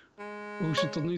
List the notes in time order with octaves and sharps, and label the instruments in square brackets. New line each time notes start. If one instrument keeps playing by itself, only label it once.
[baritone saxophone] G#3
[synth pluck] C#5